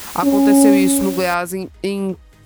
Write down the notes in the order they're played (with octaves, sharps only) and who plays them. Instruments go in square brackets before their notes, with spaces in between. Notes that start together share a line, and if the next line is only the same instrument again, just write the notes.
[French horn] C#4